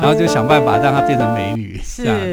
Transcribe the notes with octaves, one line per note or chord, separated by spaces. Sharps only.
A3
D4
A3
F4
F4
D4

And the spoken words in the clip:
然后就想办法让她变成美女，是这样。